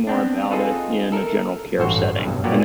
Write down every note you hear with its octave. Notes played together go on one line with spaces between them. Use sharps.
B3 C4 D4
C4 D#4 F4 G#4 A4 B4
A4 A#4 E5
A1 G2 F#4 C5 C#5
B1 G2
A#2 F#3 A#3 B3 G4 D5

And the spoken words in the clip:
more about it in a general care setting. And